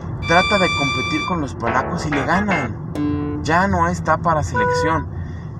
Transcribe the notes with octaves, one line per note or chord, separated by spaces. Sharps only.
D6
C#2 A2 C#3 F#3 A3
F#3 G#3 A#3 D#4 G4
A#3 G#4
A1 E3 A4 C5 F5
D3
B4 B5 F#6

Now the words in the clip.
trata de competir con los polacos y le ganan. Ya no está para selección.